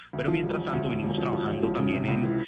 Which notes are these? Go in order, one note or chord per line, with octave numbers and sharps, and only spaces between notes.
D2
F3
E1
E1
D2
D2
E1
F3
F3
E1
F3
C#3
C3
C#2
E3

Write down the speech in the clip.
pero mientras tanto venimos trabajando también en